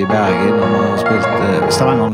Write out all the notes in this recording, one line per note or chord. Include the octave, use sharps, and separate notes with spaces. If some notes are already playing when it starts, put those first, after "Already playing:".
Already playing: A#1 C#5
A#2 G#4
A#1 A#4
A#2
A#1 C#5
A#2
A#1 D#5
F5
A#2
C#5
F#1 A#4
F#2 D#3
G#4
F#1 A#4
D#3